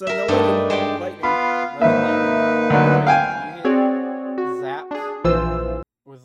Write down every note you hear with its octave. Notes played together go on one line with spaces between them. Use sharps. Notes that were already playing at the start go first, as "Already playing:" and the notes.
A#4 E5
G2 A3 D4 D#4
G#3 G4 D5 G5
B3 F4 F5 B5
G#1 A#3 D#4 B4 E5
D2 F#3
F5 G5 G#5
C4 F#4 G#4 C#5 D5
F#4
D4 G#4
A#1 E3 F4 C5 E6